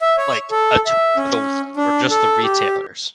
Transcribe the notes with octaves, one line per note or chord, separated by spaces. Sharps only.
E5
C#5
A4
E5
C#4
D4
A4
G4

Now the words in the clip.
like a tweet to the world or just the retailers?